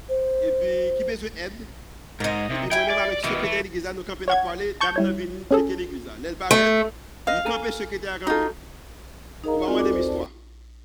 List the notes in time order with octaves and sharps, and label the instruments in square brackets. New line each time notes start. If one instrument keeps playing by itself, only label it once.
[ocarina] C5
[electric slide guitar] G#2 [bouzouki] D#4 A#4
[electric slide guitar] C3
[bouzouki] E4 G#5 [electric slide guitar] G5
[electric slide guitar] D5
[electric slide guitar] B2 D#3 [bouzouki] E3
[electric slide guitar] A3
[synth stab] C#5 F#5 G#6
A5 C#6 G6
G3 E4 C#5
C#4 G#4 A4
[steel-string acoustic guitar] A3
[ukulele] B4 D#5 [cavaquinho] F5
[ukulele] A4 G#5 A#5
[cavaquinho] D#4 F4 [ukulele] F#4 A4
[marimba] D#4 G#4 A#4 D#5 F5 A#5
C4 F4 F#4 G#4 D5 G#5
D#2 A4 D6
C5
D5 A5